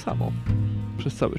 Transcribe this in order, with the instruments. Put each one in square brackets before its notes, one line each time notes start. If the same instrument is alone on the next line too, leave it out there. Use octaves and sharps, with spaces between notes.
[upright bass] A#1
G#2 B3